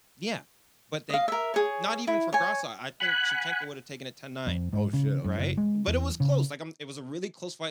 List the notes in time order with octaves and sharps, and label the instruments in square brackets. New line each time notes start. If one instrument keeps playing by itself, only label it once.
[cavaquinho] D#5 F5
A#4 E5
G#4 C#5
E4
C#5 G#5
[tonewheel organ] F#5 G#5 B5 F#6
[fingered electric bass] F2
G#2
C#3
F#2
F#1
G#3
E2
C#3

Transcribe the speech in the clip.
Yeah. But they not even for Grasso. I think Shevchenko would have taken it 10-9. Oh shit! okay. right? But it was close. Like I'm, it was a really close fight.